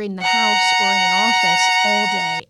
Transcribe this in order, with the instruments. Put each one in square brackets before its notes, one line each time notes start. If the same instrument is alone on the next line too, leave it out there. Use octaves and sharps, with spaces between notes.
[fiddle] F#5 A#5